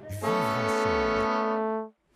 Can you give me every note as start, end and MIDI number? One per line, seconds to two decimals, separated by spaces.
0.24 1.85 57
0.24 1.70 59
0.24 1.70 61
0.24 1.70 69